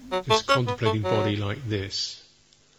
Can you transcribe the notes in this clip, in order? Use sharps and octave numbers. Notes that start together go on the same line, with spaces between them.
F#3
A3
C#4
B3
A3
F#3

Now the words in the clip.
just contemplating body like this.